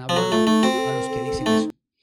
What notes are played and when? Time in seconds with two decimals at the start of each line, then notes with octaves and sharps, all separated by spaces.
0.09 F3
0.16 F#3 A4
0.31 A3 F4
0.47 A3 D#4
0.62 C4 F#4
0.73 F#4
0.78 A4
0.93 A#4
1.09 A4
1.25 A4
1.40 D#4
1.46 A3